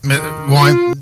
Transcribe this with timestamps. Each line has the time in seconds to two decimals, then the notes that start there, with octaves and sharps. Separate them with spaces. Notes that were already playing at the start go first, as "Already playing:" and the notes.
0.11 D#3
0.55 F4